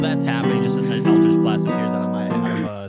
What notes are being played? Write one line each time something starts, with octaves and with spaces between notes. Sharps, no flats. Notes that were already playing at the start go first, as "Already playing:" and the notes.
Already playing: C#3 F3 A#3 C#4
C3 D#3 G3 B3
E3 G3 B3 E4
F#3 B3 D#4
A2 F3 A#3